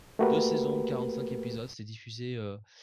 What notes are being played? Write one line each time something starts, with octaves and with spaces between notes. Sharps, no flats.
A3 A#3 F#4 G4 A#4 B4